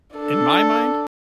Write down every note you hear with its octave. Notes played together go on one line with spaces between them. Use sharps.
D4 A4